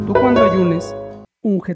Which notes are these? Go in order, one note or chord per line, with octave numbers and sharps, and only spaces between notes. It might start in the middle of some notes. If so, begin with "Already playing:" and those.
Already playing: G#1 G#2
B4
C#5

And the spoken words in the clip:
tú cuando ayunes, unge